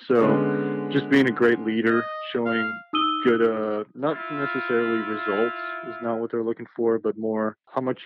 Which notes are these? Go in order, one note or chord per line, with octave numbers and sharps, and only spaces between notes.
D3 G#3 B3 C#4
D#5
F5
D#4 D#6 E6 D#7 G7
E4 F4